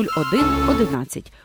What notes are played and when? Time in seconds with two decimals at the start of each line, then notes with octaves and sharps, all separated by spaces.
0.08 C6 E6 F6
0.38 C#2 C#4 A4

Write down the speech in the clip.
01 11.